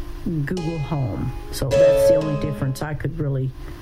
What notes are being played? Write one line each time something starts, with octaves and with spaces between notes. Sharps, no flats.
G#4
C#3 A4 C#5 D#5 E5
G#3